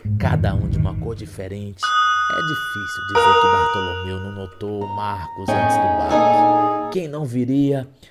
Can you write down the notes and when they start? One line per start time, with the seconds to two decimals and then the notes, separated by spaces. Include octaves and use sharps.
0.05 G#2
0.21 F2 D#3
0.39 D1
0.53 A1 E2 D#3 E3
0.71 G1 D#3
1.83 D#6 F#6
3.15 A#4 D#6 F#6 F7
4.81 A#5
5.48 A2 C#4 D#4 G#4 G5
6.09 A#2 D#4 G#4 A4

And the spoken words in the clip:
cada um de uma cor diferente. É difícil dizer que Bartolomeu não notou Marcos antes do baque. Quem não viria?